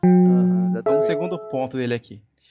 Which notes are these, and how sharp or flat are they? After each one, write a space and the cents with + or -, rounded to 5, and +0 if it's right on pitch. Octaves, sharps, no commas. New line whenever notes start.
F#3 -35 G5 +15
A4 -45 E5 +0